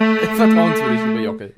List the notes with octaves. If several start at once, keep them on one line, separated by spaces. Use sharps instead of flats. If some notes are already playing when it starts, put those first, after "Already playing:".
Already playing: A3
A3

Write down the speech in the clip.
äh, vertrauenswürdig, lieber Jockel.